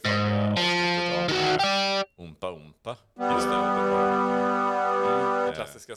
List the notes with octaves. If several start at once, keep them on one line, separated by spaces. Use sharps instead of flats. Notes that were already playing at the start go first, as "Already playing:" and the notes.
G#2
F3
D#3 F#4
G4 D5
G3 B3